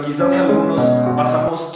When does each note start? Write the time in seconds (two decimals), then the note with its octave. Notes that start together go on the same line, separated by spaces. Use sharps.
0.20 C#4
0.49 G#3
0.77 B2
1.06 F#4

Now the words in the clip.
quizás algunos pasamos